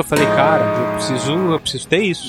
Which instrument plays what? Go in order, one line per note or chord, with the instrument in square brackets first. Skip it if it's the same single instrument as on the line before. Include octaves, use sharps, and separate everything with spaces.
[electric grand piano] A2 F3 G#3 [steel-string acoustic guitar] D#4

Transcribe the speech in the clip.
Eu falei, cara, eu preciso, eu preciso ter isso.